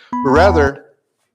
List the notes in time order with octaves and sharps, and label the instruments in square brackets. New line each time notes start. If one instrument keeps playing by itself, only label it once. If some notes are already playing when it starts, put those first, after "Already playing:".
[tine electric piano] B3 B5
A5
E2
F#5